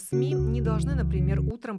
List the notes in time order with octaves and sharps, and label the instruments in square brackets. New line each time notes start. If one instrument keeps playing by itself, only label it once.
[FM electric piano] C#3 F#4
F#4
C#2
E3
C#2
C#3